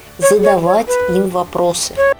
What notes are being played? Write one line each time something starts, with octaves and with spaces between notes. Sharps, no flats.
C#5
C#5
C#5
B4
C#5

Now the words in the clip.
задавать им вопросы–